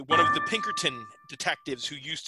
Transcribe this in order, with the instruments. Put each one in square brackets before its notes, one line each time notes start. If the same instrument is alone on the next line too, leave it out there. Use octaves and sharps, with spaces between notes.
[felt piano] D6 A6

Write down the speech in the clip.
one of the Pinkerton detectives who used